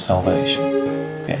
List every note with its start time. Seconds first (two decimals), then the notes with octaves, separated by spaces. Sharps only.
0.24 C#4 G#4
0.55 C#4
0.86 D#3